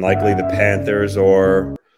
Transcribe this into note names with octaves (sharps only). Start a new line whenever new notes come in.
G1 F#5
E5
F#5
F#2
E5
G1
C#3 D5
G1
F#2
C#2